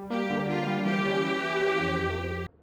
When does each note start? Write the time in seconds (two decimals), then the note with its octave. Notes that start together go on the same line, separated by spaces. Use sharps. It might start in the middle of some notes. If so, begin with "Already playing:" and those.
Already playing: G3
0.10 A#3 G4
0.30 D3
0.49 A#3 F4
0.67 G3
0.86 E3 G4
1.05 C#4
1.24 E3
1.42 E3
1.61 C#4
1.80 F2
1.99 F2
2.18 F2